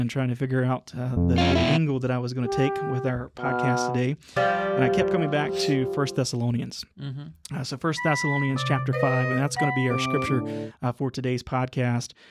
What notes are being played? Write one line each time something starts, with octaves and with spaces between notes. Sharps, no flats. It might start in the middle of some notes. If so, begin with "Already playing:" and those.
F2
C#4 F4
B2 E4
G4
B2 F6
F3 G3 G4
B5
C3 D5
B4 C5 D#5
F#5 B5
C3 D6
A2 D3 D4